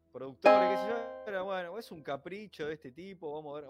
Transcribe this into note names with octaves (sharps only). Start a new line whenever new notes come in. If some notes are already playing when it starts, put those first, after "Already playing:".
C4 D#5 G#5